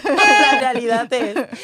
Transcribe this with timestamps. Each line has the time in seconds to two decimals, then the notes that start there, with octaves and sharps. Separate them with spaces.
0.17 G#4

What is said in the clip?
la realidad es